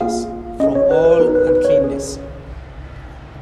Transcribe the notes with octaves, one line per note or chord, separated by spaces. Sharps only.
A#3 F4 G#4 F5
C#4 G#4 D#5
C#5
B4
B4
B3 D#4 F#4 A#4
B4
B4
C#5
C#4
G#4